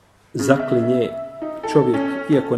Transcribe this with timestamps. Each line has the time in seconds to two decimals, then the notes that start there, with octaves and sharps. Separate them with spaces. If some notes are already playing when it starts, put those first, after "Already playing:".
0.39 C#3
0.59 E5
1.42 D#4
1.63 A4
1.94 C#4
2.32 A4